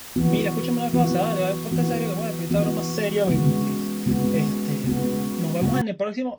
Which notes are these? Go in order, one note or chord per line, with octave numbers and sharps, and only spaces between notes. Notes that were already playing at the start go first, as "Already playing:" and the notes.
E3 B3 F#4
E3 B3 F#4
E3 B3 F#4
E3 B3 F#4
C#3 G#3 B3 F#4
C#3 G#3 B3 F#4
C#3 G#3 B3 F#4
C#3 G#3 B3 F#4